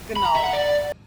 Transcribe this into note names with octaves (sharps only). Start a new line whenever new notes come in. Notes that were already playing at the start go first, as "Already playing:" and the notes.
B5
A#5
E5
F#5
D5